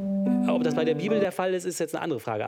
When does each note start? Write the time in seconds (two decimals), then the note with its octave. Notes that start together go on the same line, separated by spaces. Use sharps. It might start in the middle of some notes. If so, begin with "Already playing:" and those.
Already playing: G3
0.26 B3
0.67 D3
1.08 A2 D5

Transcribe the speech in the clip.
ob das bei der Bibel der Fall ist, ist jetzt eine andere Frage.